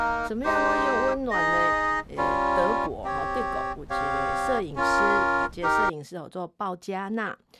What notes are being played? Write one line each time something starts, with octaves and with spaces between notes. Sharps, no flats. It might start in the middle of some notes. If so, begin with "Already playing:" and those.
Already playing: A#3 D#4 A#4
G#3 D#4 G4 C5
D#4 G#4 D#5
G3 C#4 F4
C4 G4 C#5
C4 G4 C#5 F5
C#4 F4 A#4
D#4 G4 A#4